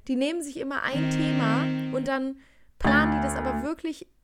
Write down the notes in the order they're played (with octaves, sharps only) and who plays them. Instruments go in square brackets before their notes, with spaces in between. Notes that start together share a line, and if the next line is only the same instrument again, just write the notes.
[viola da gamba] D#3 C4
[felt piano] D2 A6